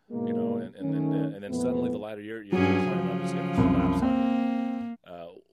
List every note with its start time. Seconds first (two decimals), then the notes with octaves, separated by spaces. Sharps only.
0.11 G#2 B2 E3 G#3 A#3
0.81 D#3 A3 C#4
1.49 F2 A#2 E3 A3 B3
2.52 G2 F#3 C#4 G#4
2.88 C#3 F3
3.57 C2 F#2
4.02 A#3 C4